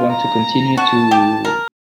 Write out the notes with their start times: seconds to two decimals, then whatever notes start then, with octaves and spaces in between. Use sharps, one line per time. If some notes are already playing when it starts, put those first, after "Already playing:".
Already playing: F4
0.11 A#5
0.77 F#4 A5
1.11 G4
1.45 A#4